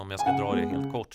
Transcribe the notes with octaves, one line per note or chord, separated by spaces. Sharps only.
G#5
C#3 F#5
G#3 B3
C#3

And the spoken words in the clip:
om jag ska dra det helt kort